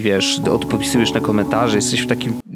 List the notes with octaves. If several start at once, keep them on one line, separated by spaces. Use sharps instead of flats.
C#4
D2
C#4
D2
D3
C#4
B2
B2
B3